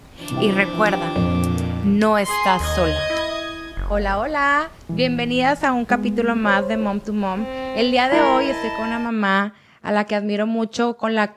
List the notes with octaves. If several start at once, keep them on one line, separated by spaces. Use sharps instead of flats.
E3 F3 D4 D6
F2 A#2
G#4 C6
D#2 D#5 G#6
E4
F#1
A#2 E3
G#3 B3
C5 C#5
C4
G#3 E4 A#4
D#5 A5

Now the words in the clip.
Y recuerda, no estás sola. Hola, hola, bienvenidas a un capítulo más de Mom to Mom. El día de hoy estoy con una mamá a la que admiro mucho, con la